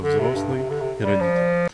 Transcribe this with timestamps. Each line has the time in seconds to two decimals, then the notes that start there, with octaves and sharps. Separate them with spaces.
0.02 D3
0.19 C3
0.35 G2
0.53 C3
0.70 D3
0.81 C3
1.04 G3
1.20 F3